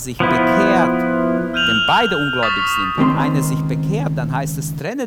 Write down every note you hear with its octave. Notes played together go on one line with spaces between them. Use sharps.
F3 B3 E4
E6 F6 G6 D#7 F7 F#7
C#6 D#6 A6 B6
C#2 D#3 C4 C6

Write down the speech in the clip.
sich bekehrt, wenn beide ungläubig sind und einer sich bekehrt, dann heißt es, trenne